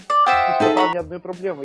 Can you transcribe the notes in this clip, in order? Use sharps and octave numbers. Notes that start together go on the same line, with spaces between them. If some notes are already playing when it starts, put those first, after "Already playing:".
D5
F4 C5 E5 F#5 G5 D#6
D#4 G#4 A4
E5 F#5 A#5 B5 C#6